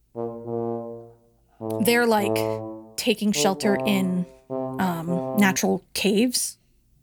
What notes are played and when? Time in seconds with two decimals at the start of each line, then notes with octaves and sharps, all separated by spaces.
0.16 A#2
0.45 A#2
1.61 A2
2.19 A2
3.35 D3
3.63 C3
4.50 C3
5.08 C3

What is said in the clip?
they're like taking shelter in um, natural caves